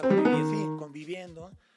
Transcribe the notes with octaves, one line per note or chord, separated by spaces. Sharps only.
C4
G3
D#4
B3
D#3